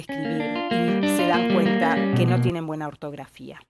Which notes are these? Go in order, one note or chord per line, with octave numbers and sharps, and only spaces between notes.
C#4
A#3
D4
F4
A#3
G3
D4
F4
A#3
G3
A#3
C#4
G3
B2
A#3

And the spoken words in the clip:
escribir y se dan cuenta que no tienen buena ortografía.